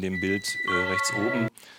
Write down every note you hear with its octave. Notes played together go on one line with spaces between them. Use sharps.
B6
C#5 A5 C#6 F6
B2 E4